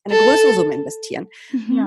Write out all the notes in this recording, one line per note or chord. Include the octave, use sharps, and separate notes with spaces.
A4